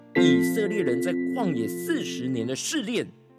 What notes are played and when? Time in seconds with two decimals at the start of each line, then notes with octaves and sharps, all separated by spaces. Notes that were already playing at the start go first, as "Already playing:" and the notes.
0.15 F3 C4 F4 A4 B6